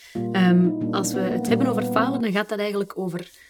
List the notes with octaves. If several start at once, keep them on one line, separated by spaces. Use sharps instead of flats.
A#2 G3 A#3 F4
E4
D#4
A#2 G3 A#3 D4
C#4
B3
A#3
A#2 G3 A#3
B3
B3
C4